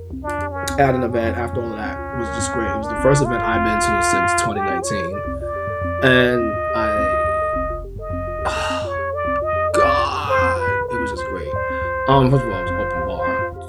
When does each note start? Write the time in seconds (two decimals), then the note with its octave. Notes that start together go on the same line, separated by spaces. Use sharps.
0.23 D4
0.52 C#4
0.81 C4
1.10 C#4
2.83 D4
3.25 F4
4.55 G4
4.83 C#5
5.12 D5
5.41 D5
6.27 D#5
8.00 D#5
8.87 C#5
9.15 D5
9.44 D#5
9.73 D5
10.30 C5
10.59 B4
10.88 B4
11.17 C5
11.45 C5
12.31 C5
13.18 C5